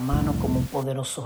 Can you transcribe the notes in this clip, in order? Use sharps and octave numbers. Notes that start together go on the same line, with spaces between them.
C2 F2 A2